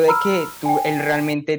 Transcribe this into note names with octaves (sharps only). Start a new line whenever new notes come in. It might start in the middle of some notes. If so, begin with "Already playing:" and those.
A#5 B5 E6 F6
G5 G#5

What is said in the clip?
de que tú, él realmente